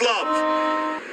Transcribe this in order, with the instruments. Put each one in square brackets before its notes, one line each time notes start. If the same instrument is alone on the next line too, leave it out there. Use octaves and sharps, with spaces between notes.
[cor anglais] C4 [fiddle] D#4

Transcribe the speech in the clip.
love.